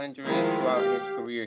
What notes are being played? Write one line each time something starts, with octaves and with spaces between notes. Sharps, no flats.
D#3 F3 G#3 A3 E4 F4
G4 F5